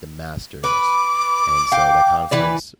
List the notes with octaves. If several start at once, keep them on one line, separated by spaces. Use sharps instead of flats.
B4 D6
F5 G5
E3 B4 D5